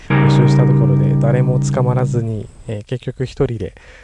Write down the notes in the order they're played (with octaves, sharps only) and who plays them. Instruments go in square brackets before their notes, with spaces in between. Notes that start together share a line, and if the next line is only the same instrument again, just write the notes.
[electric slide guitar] C#3 G3 D#4 G4 A#4 G#5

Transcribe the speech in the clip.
募集したところで誰も捕まらずに、えー、結局一人で